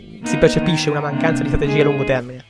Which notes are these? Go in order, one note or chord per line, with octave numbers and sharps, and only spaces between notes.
A#3 B3 D#4
D#3
C3 A#3 D4
G#3 G#4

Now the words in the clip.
si, percepisce una mancanza di strategia a lungo termine.